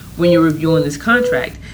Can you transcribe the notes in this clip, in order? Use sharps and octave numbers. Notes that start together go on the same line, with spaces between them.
C5
B4
B4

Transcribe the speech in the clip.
when you're reviewing this contract.